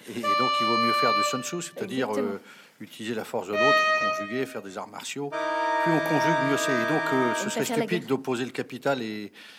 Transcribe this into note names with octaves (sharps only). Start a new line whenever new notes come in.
D5
D#5
D#4 E4 A#4 D#5 A#5 D6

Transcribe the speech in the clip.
Et, donc, il vaut mieux faire du Sun Tzu, c'est-à-dire euh, utiliser la force de l'autre, conjuguer, faire des arts martiaux. Plus on conjugue, mieux c'est. Et donc, euh, ce serait stupide d'opposer le capital et,